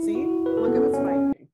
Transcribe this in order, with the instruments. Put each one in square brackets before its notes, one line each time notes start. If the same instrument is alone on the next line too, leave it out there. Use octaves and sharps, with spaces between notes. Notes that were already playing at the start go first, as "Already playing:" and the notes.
Already playing: [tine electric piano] E4
F#4
B4
A4
B3
C#4
C#4
C#4